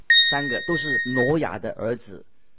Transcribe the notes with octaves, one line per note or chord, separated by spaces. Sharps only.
A#6